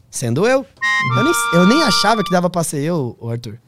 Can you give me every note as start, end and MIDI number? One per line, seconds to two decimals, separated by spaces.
0.82 1.06 84
0.82 1.01 94
1.10 2.11 70
1.10 2.33 86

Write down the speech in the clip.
Sendo eu. Eu, nem, eu nem achava que dava pra ser eu, Arthur.